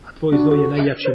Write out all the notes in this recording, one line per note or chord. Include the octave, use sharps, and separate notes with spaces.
D4 F#4
F#4 A4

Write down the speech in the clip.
A tvoj znoj je najjači